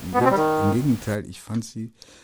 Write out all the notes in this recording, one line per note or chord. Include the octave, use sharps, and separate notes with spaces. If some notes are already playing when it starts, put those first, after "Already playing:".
B3
B2
C4
G3
D#3